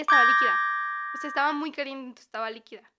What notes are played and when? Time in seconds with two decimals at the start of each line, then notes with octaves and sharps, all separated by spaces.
0.08 D6 G6 G#6 A#6